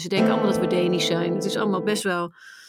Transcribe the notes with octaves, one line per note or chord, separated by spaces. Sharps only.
D#3 E3 A3 B3 C4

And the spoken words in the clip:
Ze denken allemaal dat we Danisch zijn. Het is allemaal best wel...